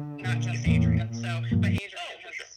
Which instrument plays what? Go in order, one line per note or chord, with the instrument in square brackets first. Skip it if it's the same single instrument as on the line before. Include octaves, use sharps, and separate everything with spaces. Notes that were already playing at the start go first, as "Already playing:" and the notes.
Already playing: [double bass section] D3
A#2
[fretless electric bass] E2 E3 G3 A#3 [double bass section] A2
[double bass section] A#2
[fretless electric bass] G2 F3 A#3